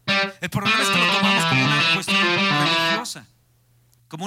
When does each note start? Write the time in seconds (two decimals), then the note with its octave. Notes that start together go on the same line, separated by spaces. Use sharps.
0.08 G3
0.66 A3
0.80 G3
0.94 F3
1.08 G3
1.23 G3
1.37 E3
1.51 C3
1.65 D3
1.80 E3
2.09 G3
2.22 F3
2.38 G3
2.51 D3
2.66 E3